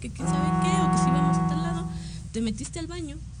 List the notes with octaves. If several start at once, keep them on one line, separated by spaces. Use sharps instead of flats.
E3 F#3